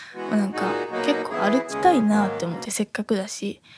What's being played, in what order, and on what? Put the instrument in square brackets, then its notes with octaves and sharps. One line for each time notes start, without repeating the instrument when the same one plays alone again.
[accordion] E3 G#3 B3 F#4
A#2 G#3 D#4 F#4
B2 F#3 A#3 D#4 F#4
E3 B3 E4 G#4
D#2 C#3 G#3 C#4 G#4
G#2 D#3 F#3 A#3
B2 A#3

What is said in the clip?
まあ、なんか結構歩きたいなって思ってせっかくだし。